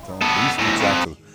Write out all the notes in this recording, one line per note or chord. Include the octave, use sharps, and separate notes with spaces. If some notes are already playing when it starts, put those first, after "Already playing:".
B3 A4
E2 A2
F2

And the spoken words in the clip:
Então, por isso que o teatro